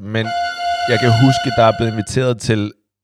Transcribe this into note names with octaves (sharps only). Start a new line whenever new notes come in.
F5 F#6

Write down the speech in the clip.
Men jeg kan huske, der er blevet inviteret til